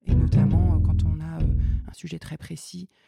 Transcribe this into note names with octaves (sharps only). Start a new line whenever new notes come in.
G1 D#2 B2
A2 C#3 G3
E1 E2 G#2
E1 B1